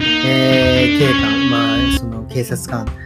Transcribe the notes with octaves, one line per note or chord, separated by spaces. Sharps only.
D#4
D#4
D4
C#4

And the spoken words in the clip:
えー、警官、まあ、その警察官